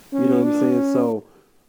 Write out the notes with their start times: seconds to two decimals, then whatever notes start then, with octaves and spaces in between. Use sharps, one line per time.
0.13 C#4
0.44 D4
0.72 C#4